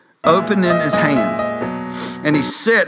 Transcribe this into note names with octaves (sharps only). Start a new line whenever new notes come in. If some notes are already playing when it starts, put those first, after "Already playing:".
A#2 G#3 E5
E5
D#5
A#2 G#3 D#5
E5
D#5
B2 F#3
B2 F#3